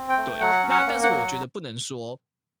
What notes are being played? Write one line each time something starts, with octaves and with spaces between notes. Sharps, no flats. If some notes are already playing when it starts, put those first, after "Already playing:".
Already playing: C4
G5
A3
F#3 F#5
C#4
F#5
A#3
F#5
F#3